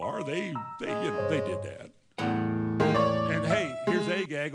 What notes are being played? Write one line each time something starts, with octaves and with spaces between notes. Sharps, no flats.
D#5 B5
A#5 E6
G#3 D#5
G2 C5 C#5
E2 A2 F#5
D#3 G#3 A#3
C#5 D5
E5
G#3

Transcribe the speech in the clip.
are. They, they, you know, they did that. And hey, here's Agag,